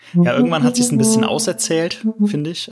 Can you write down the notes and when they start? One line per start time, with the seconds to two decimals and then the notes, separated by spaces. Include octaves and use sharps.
0.13 F3
0.36 B3
0.60 B3
0.76 B3
0.92 A3
2.03 A3
2.18 G#3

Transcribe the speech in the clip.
Ja, irgendwann hat sich's ein bisschen auserzählt, finde ich.